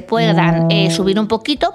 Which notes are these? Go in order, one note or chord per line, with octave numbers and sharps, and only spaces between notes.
E3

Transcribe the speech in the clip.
puedan eh, subir un poquito